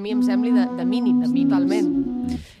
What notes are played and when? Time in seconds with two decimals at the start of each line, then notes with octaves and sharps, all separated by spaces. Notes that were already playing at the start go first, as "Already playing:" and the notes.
0.09 B3
1.32 C#4
1.69 F4
1.81 D4
1.93 C#4
2.04 B3